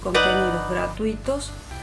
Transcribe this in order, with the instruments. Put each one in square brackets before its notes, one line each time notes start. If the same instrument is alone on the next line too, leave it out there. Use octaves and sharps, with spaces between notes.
[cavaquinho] D#4 B4 D5 F#5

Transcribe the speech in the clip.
contenidos gratuitos